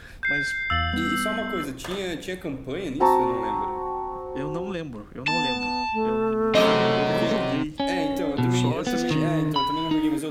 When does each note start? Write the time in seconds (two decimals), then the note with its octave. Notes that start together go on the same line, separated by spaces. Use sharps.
0.23 G6 C7
0.70 E2 F5 E6 A6 F#7
0.93 G3 B3
3.00 C4 F#4 A5 A#5
5.28 B3 A5
5.93 A3
6.55 F#2 C#3 C4 G4 D#5
7.80 C#4
8.38 B2
8.87 B3
9.11 D#3
9.56 B5
9.91 D#4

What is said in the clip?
Mas E, e só uma coisa, tinha, tinha campanha nisso? Eu não lembro. Eu não lembro, eu não lembro. Eu não, eu não Porque- joguei. É, então, eu Eu também, eu também, é, então, eu também não joguei, mas eu